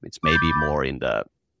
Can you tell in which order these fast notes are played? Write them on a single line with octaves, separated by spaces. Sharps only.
D6 A6 G6 B5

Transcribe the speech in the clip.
It's maybe more in the